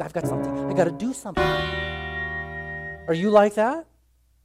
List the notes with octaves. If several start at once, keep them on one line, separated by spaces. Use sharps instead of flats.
C#2 C#3 D4
D#2 G3 F4 F#4 A#6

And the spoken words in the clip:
I've got something, I got to do something. Are you like that?